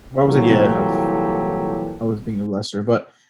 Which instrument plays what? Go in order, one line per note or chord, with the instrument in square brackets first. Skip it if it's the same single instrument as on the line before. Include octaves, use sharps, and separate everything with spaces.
[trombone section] C2 A#2 E3 F#3 G4 A4